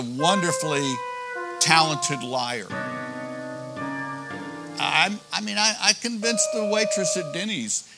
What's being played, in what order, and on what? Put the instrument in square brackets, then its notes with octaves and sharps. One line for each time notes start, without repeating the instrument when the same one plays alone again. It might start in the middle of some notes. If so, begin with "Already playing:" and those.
[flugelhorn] C5
B4
F4
[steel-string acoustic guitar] C3 D#3 B3 [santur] D4 C#5 D#5
[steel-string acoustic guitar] C#3 [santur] A#3 D5
[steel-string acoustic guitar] D3 E3 [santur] F5
[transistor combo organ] D5 D#5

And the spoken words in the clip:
wonderfully talented liar. I, I mean, I, I convinced the waitress at Denny's